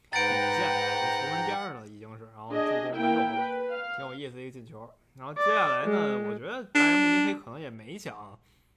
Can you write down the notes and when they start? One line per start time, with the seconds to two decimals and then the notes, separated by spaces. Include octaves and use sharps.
0.13 G#2 B4 F#5 G5 A#5 A6 D7
2.51 D4 G#4 D#5
2.93 A#3 E4 G5
3.37 B4
3.71 F5
5.37 D5
5.84 G#3
6.75 D4